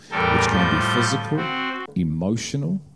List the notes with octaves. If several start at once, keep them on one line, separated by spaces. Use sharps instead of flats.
E2 A2 G3 A4 A#4 G5
A2 F3 G3 G6
C4 F#4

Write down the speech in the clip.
which can be physical, emotional,